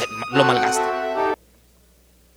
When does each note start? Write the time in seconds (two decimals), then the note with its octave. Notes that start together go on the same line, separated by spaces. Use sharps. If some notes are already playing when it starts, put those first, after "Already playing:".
Already playing: D#6
0.33 C4 F#4 A4 F#5
0.57 G5
0.66 F#5
0.74 C4 F#4 A4 E5
1.15 D#4 G4 A4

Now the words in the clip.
lo malgasta.